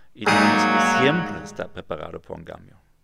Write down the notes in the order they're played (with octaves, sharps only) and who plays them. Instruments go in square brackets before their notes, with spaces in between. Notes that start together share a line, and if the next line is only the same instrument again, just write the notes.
[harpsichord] G#2 D#4 [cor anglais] F#3 [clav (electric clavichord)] G3 G4 G#4 [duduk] A#3